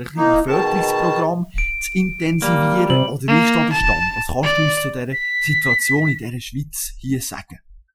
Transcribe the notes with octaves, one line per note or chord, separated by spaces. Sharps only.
A#3 D#4 E4
B2 D#3 G#4 A5
D7
G3 A#3
C3 F#7
A#3
A5
D5
B6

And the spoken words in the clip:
ein bisschen die Förderungsprogramm zu intensivieren, oder wie ist da der Stand? Was kannst du uns zu dieser Situation in dieser Schweiz hier sagen?